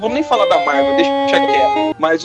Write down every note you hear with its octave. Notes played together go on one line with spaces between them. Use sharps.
D4
C5
F5
C#4
G#4
D#4